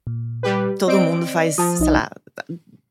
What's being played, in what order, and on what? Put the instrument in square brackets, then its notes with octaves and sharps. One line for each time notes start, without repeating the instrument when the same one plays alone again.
[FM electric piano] A#2
[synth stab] G3 G4 B4
[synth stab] C4 D7 [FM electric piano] D5 D#5
[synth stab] F3 [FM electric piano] A5 D#6
[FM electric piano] B1 D#4 D#5